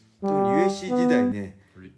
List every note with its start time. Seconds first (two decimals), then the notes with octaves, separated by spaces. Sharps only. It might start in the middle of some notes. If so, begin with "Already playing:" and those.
0.24 G3
0.89 B3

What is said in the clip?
特に USC 時代ねはい。